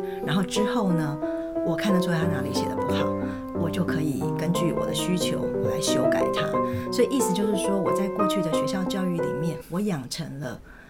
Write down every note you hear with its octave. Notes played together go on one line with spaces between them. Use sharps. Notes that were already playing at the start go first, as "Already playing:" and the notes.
Already playing: F#3 G4 G5
B3
B3 B4 B5
D#4
E4
E4
F#3 C5 C6
G2
C4 A4 A5
B4 B5
G2
C5 C6
C4
G2
C3
D#3
A3 C5 C6
C5 C6
D#3
D#4 D#5
B2 C5
B4
G3
C5
B2 D#4 D#5
E4 E5
G3 C5 C6
D#5 D#6
B2 C5 C6
F#3
B3 A4 A5
A4 A5
E4
B4 B5
F#3 C5 C6
D#4 D#5 D#6
C4 C5 C6
C4
F#3 B4 B5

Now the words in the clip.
然后之后呢，我看得出来他哪里写的不好，我就可以根据我的需求我来修改它。嗯、所以意思就是说，我在过去的学校教育里面，我养成了